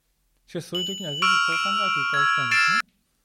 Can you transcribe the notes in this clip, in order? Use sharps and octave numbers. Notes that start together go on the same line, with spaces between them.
F#7
C#6 E6 F6 D7 F7
D7
E6 G#6
F6 A6 C7 D7 E7